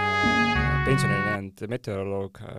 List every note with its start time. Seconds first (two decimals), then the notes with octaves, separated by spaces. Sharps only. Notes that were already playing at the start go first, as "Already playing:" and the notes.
Already playing: G#4
0.23 A#3 C#4
0.55 C#2 F#4
0.87 C#3 F#3